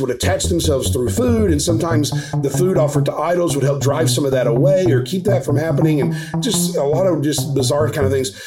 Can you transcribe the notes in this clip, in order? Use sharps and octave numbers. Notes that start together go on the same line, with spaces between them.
F#2
E2
F2
F#2
G2
G#2
F#2
F2
E2
A2
A#2
D3
D3
C#3
C#3
C#3
C3
C#3
B2
C3
B2
C3
C#3
C#3
D3
B2
B2
B2
C#3
D#3
D3
E3
D#3
E3
F3
C#3
C3
C3
B2
A2
G2